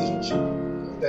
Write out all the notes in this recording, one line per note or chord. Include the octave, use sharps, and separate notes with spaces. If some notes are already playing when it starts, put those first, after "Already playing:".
Already playing: A2 F#3 A#3 F5
C#2 C#3 F3 A3 D#5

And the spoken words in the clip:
gente ainda